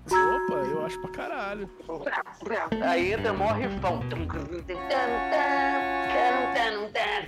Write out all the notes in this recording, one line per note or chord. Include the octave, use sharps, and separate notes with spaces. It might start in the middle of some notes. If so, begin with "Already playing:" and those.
F#4 A#5 E6 G#6
A3
C4
D1
G2
D2
G#2
G3
C2
A#2
B2
E2
C#2
C#4 F4 F#4 C#5 G#5 A5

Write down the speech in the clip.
Opa, eu acho pra caralho. Aí entra mó rifão.